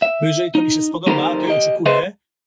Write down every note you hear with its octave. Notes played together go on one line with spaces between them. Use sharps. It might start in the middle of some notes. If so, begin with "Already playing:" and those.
E5
D#4
D#4 G4 A4 A#4 C5 A#5
G4 D#5
G#4 B4 C5 D#5 E5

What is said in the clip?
Bo jeżeli to mi się spodoba, to ja oczekuję,